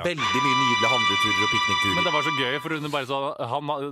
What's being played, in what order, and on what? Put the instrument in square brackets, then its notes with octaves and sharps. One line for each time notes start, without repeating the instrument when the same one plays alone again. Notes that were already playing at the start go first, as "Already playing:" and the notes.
[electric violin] B5 D6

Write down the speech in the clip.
ja. veldig mye nydelige handleturer og piknikturer. Men det var så gøy, for hun bare så, han,